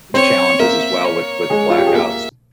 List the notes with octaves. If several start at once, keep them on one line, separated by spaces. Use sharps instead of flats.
C4 C5 C#5
A#3 A#4 E5
C#5
G#3 G#4
F4
G4
G#4
A#3 A#4 E5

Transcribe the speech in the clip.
challenges as well with, with blackouts,